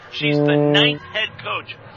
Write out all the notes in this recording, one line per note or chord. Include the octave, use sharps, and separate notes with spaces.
D3